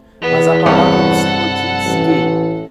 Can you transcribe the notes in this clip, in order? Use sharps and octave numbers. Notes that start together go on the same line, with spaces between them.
E2 B3
C2 G2 A4 C#5 F#5
A1